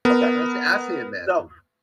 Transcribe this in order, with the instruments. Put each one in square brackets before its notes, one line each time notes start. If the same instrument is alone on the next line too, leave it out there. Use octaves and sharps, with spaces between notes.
[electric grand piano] B3 A#4